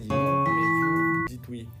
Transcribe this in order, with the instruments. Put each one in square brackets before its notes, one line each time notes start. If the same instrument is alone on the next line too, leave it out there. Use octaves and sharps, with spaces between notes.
[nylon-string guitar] C#3 [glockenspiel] C#6
[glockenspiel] C#6
[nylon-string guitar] E3 [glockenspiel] B6
[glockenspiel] B6
F#6
B6